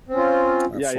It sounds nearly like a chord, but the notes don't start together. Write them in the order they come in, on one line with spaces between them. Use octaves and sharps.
C4 C#4 F4